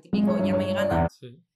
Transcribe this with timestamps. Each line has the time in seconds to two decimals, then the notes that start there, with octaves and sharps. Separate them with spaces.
0.13 G#3
0.27 C#5
0.39 G2
0.53 C#5
0.78 D5
0.91 E2